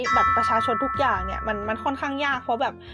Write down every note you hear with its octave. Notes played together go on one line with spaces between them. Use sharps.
C#6 E6 G#6 A6 B6 D7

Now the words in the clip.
บัตรประชาชนทุกอย่างเนี่ยมันมันค่อนข้างยากเพราะแบบ